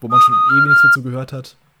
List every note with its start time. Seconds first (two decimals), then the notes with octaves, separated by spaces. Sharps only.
0.11 D#6
0.30 D#6
0.49 F6
0.68 F6